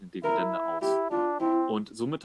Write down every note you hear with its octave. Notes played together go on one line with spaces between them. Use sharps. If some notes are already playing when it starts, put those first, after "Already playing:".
E4 A#4
E4 G4
D4 F4
C4 E4